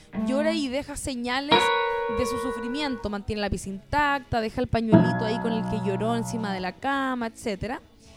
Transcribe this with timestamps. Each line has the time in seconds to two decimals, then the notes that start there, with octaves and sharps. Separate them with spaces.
0.15 A3
1.52 A#4 B4 C#5
4.92 B1 G#6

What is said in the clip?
llora y deja señales de su sufrimiento, mantiene la pieza intacta, deja el pañuelito ahí con el que lloró encima de la cama, etcétera.